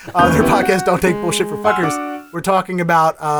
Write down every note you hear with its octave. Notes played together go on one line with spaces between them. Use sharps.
F1 D#2 C#4 B4 G6 F7
B3 C#4 E4 G4
F#4
G#3
F#5 G#5 C6 E6 F6
D4 F#4 F#5 D6